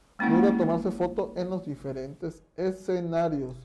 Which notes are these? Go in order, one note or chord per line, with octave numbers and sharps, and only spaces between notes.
G#3 A#3 C#4 E4 F#5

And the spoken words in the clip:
no ir a tomarse foto en los diferentes escenarios.